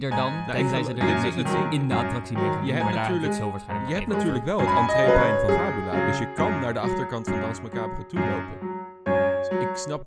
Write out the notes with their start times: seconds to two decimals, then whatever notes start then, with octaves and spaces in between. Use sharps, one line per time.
0.11 G#2 G#5
0.56 F#3
1.01 F#2 G#5
1.45 D#3 F#3
1.91 F#2
2.35 D#3 F#3
2.80 G#2 G#5
3.25 G#3
3.69 G#2
4.14 G#3
4.59 F#2 G#5
4.67 B5
4.76 G#5
4.89 D#5
5.04 C#3 F#3 B4
5.18 C#5
5.48 F#2 G#4
5.92 C#3 F#3
6.38 F#2
6.83 F#3
7.27 F#2
7.73 F#3
8.16 F#2
8.61 F#3
9.06 F#2 C#5
9.51 F#3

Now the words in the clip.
er dan? ik Tenzij ze er dit iets, dus ding. in de attractie mee gaan Je doen. hebt Maar daar het zo waarschijnlijk Je hebt natuurlijk wel het entreeplein van Fabula, dus je kan naar de achterkant van Dans Macabre toe lopen. Dus ik snap